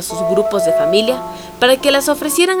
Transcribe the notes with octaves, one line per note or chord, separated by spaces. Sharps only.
A3
E5
F#4
F3
F4
C#5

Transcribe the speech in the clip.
a sus grupos de familia, para que las ofrecieran